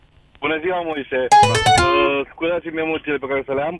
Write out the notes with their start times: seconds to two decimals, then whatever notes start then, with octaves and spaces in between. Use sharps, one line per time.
1.32 G#4
1.43 B4
1.55 A4
1.66 F#5
1.78 F4